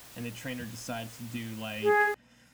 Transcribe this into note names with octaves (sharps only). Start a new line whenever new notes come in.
G#4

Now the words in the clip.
and the trainer decides to do like